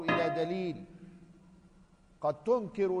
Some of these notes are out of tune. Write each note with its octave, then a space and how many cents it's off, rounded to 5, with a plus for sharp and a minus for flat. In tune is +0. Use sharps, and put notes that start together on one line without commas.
F4 -35 D#5 +0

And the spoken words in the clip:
إلى دليل. قد تنكر